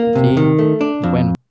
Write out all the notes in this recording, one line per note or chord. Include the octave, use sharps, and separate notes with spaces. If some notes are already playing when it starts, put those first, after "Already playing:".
Already playing: A#3
C3
D#3
A3
D4
F2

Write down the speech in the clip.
sí, pero bueno.